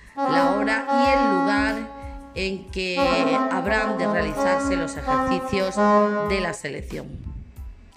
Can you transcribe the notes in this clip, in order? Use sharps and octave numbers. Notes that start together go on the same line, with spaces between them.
C#4
C4
C#4
C#4
C#4
C4
A3
C4
C4
A3
C4
A3
G#3
C#4
C4
G#3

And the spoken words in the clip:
la hora y el lugar en que habrán de realizarse los ejercicios de la selección.